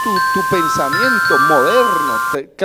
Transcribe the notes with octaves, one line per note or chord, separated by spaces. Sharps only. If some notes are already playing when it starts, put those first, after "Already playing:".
Already playing: C6 A6
G6
E6
F6 A6
G6
G6
D6
C6
F6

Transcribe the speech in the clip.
tu, tu pensamiento moderno.